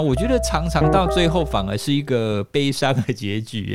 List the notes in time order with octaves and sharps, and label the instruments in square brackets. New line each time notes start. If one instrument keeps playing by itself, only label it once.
[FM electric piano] B1 E5
[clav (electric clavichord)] D#3 F#4
G4 D#5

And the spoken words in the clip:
我觉得常常到最后反而是一个悲伤的结局。